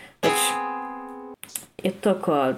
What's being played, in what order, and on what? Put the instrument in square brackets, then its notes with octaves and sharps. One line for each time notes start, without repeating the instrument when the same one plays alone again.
[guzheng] B3 C4 G#4